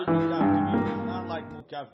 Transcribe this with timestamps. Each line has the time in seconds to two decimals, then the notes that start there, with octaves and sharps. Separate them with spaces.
0.08 E3
0.41 G2
0.73 A#3